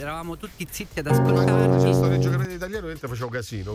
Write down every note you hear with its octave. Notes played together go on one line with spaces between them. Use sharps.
F#2 C3 A#3